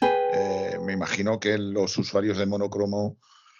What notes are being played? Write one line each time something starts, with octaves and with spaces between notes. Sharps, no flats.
G#4 B4 G5 G#5